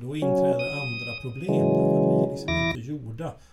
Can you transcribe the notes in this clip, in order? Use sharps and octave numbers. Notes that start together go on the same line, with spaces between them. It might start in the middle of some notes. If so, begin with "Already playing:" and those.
F#3 C#4
D#6
C#3 E3 F#3 G#3
E2 E4 D6 A#6